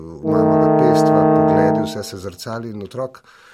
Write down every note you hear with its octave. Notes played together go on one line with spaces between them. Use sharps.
D#3 A3